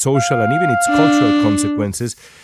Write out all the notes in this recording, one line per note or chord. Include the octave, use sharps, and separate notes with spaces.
F5
D4